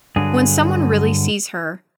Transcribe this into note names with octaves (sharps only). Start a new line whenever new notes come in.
G2 D3 F#3 G#4